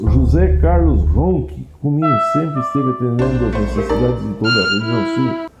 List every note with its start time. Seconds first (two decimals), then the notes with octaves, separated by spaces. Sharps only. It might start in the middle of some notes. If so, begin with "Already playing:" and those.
0.07 E1 D2
2.03 E5
2.56 D5
3.19 A#1 D4 C5
3.53 A#1 A3 C5
3.76 G4 A#4 F5
3.89 A#1 D#4 A#4 D5 A#5
4.46 F6
4.84 E4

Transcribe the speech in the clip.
O José Carlos Ronque, Cumim, sempre esteve atendendo às necessidades de toda a região sul.